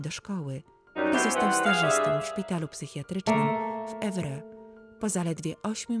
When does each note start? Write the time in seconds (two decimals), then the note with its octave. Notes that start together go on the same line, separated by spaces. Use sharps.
0.96 F#2 F#3 G3 D#4
1.12 B3 C#4 E4 F#4 G4 C5
1.34 E3 G3 C4 B4 F#5
1.64 G#4 F5
1.82 G2 G#4 D5 E5
3.27 A3 A#3